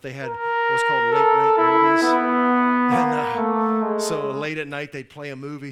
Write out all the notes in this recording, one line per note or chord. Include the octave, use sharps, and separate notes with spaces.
A#4
A4
E4
B3
A#3
A3
G#3